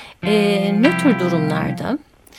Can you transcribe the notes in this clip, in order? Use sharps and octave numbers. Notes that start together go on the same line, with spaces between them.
F3 F4
C2 E4 G4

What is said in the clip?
e, nötr durumlarda